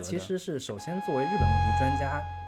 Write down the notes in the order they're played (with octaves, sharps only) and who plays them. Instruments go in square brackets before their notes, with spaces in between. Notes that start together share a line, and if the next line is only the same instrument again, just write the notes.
[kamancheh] G#5
[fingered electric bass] F1